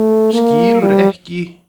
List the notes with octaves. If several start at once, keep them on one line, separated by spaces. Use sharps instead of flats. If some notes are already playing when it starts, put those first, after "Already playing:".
Already playing: A3
A#3
G3